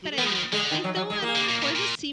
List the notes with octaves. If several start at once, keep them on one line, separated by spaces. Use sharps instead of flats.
F3 B3
D#3
D3 G#3
D#3
F#3
F#3
G#3
A#3
D3
A#2
B2
A#2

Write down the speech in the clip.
peraí. Então era uma coisa assim,